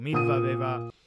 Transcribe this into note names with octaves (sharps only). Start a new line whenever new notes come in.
A#2 D#6 D#7